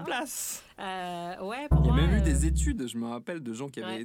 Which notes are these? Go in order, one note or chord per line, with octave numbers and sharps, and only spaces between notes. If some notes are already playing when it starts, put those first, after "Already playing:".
C2 D3 E3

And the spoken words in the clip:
place Euh, ouais, pour Il y a moi. même eu des études, je me rappelle, de gens qui avaient, Ouais.